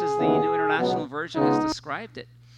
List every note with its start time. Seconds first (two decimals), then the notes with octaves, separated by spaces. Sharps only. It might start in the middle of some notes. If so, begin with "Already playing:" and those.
Already playing: G#4
0.17 D#2 C#3 E3 B3
0.77 C#2 B2 F#3 B3
1.36 C#2 C#3 G#3 B3 D#4